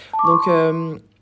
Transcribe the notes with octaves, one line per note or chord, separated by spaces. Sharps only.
A5
D6
C#6
C6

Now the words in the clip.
Donc euh,